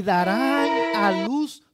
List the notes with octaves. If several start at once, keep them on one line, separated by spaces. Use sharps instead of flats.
E4
A#4